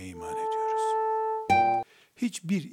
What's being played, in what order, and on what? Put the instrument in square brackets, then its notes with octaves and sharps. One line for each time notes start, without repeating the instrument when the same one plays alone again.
[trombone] A4
[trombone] A#2 [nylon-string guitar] G5